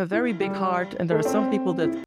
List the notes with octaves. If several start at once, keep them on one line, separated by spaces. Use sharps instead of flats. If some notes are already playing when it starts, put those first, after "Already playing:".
E4
G3
A3
C4
E4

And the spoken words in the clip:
a very big heart and there are some people that